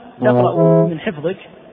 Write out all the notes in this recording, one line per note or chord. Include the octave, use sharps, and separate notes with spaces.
B2
E3 E4 G#4 C5